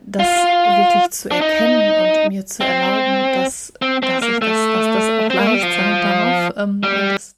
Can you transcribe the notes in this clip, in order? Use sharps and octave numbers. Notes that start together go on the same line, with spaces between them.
F4
D4
D#4
C4
C4
C4
A#3
A3
C4
A#3
A3
G3
F3
G3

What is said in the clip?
das wirklich zu erkennen und mir zu erlauben, dass dass ich das, dass das auch leicht sein darf ähm, und dass